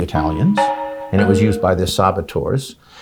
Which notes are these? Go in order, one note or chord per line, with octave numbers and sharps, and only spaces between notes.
D#4
C#5 G#5 A#5
A3 A#4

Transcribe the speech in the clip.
Italians, and it was used by their saboteurs.